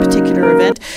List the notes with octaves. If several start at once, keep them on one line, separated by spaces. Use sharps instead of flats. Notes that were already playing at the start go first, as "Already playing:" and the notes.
Already playing: C#3 F#3 A#3 D#4
A#4